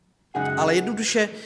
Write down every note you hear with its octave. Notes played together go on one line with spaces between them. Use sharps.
F#2 C#3 G#3 D#4 G#4 F#5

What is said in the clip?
ale jednoduše,